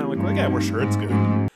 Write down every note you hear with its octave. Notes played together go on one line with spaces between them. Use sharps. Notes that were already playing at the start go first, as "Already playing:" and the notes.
Already playing: E3 A3 C4 E4 G4
G2
A3 C4 D#4
G#2
G#2 F3 A3 C#4 F#4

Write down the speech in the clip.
it. Like we're like, yeah, we're sure it's good.